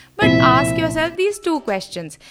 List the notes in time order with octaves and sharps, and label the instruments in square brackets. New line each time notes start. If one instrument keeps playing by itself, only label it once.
[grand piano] C2 A#2 F3 C4 E4 [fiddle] E5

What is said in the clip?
but ask yourself these two question